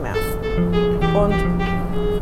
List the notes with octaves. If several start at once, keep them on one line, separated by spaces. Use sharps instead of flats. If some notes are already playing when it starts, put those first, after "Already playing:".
A4
A4
F3
G#4
E3 G4
G4
F3
G4
G#4